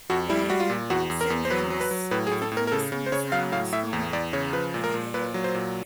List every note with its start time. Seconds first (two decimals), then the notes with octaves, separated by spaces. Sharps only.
0.10 F2 F#4
0.30 G3 E4
0.50 G3 F#4
0.60 F4
0.70 A#2
0.90 E2 F#4
1.10 E2
1.21 A#4
1.30 E2
1.45 C5
1.50 F#3 B4
1.70 F#3
1.80 B4
1.91 F#3
2.11 A2 B4
2.27 G#4
2.31 A2
2.42 A4
2.52 A2
2.57 A#4
2.67 A#4
2.72 C#3 A4
2.92 C#3
3.06 C5
3.12 C#3 C#5
3.32 F#3 F5
3.52 A2 F5
3.72 A2 E5
3.93 E2
4.13 E2 D5
4.33 C#3 C#5
4.53 F3 B4
4.74 A#2
4.84 A#4
4.94 A#2
5.14 A#2 B4
5.34 F#3
5.44 C5
5.55 A#2